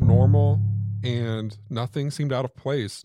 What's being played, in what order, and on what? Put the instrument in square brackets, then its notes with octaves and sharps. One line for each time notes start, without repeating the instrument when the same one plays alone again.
[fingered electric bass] G#2 C#3 F3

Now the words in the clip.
normal and nothing seemed out of place.